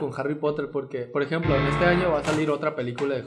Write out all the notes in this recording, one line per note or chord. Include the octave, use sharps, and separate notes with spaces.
A#1 D3 D#3 F3 A3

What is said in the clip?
con Harry Potter porque, por ejemplo, en este año va a salir otra película de